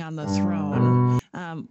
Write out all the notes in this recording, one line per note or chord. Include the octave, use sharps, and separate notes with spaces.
G2
B2